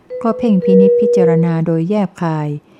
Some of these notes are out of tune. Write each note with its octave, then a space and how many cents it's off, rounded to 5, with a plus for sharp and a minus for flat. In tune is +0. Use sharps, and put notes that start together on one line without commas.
B4 +30
B4 -45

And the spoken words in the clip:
ก็เพ่งพินิษพิจารณาโดยแยบคาย